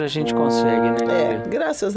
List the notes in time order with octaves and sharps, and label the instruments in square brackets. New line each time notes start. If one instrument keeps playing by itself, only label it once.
[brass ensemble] A#2 A#3